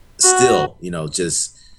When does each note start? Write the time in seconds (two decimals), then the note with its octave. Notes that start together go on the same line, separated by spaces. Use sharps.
0.23 F#4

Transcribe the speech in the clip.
still, you know, just